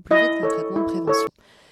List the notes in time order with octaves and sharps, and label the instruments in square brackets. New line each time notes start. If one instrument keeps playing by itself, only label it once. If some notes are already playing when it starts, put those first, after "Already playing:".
[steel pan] E4 D#5
A4 C#5
E4
A4 C#5